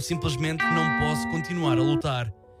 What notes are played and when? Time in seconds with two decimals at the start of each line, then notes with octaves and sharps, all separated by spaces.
0.11 F4
0.60 A#3 G4
1.63 E4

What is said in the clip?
simplesmente não posso continuar a lutar.